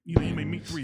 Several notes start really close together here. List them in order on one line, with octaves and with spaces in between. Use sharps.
G#2 C4 G#3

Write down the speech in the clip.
You know, you Yeah. may meet three.